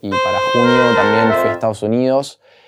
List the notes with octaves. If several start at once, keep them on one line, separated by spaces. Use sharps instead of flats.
C5
A#4
C4 F#5 A5
F2 F4 E5